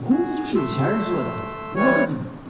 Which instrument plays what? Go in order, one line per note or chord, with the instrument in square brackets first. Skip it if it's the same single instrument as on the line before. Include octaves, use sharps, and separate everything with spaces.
[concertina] F#4 G#4
A3 C6 E6
[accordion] E3 G3 C#5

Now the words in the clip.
公益就是有钱人做的。如果